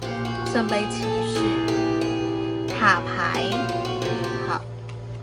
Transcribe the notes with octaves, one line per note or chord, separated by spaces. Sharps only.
A#2 F3 G4
F#4
G4
G#4
A4
C3 E3 G3 G#4
G4
G#4
B2 F#3
G4
F4
F4
F#4
C3 F3 G4
G4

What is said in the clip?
圣杯骑士。塔牌，好，